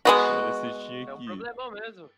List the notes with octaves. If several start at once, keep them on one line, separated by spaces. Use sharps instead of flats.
G#3 B3 F#4